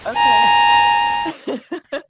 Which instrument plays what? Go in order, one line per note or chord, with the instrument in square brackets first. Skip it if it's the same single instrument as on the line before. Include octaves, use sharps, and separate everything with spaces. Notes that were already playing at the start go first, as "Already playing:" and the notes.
[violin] G#5 A#5